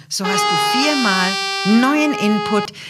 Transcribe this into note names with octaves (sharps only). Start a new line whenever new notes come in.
A#3 D#4 G4 G#4
G4
G#4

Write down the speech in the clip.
So hast du viermal neuen Input,